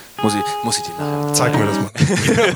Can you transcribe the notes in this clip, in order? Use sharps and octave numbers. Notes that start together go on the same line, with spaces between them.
G#4
D3
G3 C#4 D#4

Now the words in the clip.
Muss ich, muss ich dir nachher mal Zeig zeigen. mir das mal.